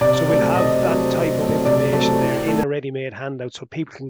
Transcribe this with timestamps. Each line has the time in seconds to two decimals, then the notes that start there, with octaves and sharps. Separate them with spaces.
0.01 C3 D5
0.28 F#3 A3 C4 D5
0.55 C3 D#5
0.83 F#3 A3 C4
1.10 C3
1.38 F#3 A3 C4
1.65 C3 D5
1.93 F#3 A3 C4
2.20 A2
2.48 A3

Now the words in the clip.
So we'll have that type of information there in a ready-made handout, so people can